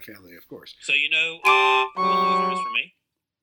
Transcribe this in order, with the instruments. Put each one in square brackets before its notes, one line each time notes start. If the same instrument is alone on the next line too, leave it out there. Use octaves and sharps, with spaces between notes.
[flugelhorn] G4 [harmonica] A5 C6 [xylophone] D6 D7 D#7
[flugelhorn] F#3 [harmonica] G3 [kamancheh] C#6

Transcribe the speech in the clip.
family. Of course. So you know uh, who a loser is for me?